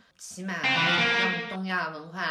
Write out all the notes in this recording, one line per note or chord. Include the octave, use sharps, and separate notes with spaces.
C4
E3
F3
A#3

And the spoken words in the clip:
起码让东亚文化